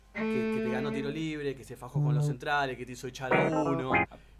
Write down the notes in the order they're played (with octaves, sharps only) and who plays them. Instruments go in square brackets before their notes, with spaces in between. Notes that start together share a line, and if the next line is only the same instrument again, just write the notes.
[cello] A3
[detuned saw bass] D3
[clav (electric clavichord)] D3 E3 F#3 G#3 B3 A#4
C4 A4
E3
F2 A2 C#4 F4 G#4 G5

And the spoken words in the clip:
que, que te ganó tiro libre, que se fajó con los centrales, que te hizo echar a uno.